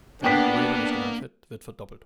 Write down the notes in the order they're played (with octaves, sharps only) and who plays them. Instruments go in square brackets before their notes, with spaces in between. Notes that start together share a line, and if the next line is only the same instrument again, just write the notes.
[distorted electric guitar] A#3 [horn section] B3 [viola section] D4 [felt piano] G5 B6